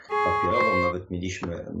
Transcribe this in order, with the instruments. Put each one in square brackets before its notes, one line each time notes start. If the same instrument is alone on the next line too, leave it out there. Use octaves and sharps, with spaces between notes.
[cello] G#4 [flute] C#6
[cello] C5